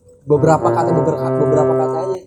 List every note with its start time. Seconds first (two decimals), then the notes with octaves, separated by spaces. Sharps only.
0.34 C3
0.59 A#2
0.84 C3
1.09 C3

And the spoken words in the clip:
beberapa kata beberapa beberapa kata aja.